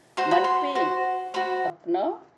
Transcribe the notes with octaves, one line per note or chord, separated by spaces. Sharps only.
F#4 C5 C6
B5
C6
F#4 C5
F#4 C5 B5